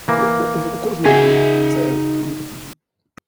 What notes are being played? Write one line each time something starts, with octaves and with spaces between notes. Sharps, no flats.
E3 A#3
C#3 D#4 F#4 G#4 D#5 E5